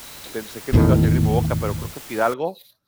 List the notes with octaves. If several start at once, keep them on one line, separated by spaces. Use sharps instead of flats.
G#1 E2 A2 D#3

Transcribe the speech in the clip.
pensé que nunca va a salir de mi boca, pero creo que Fidalgo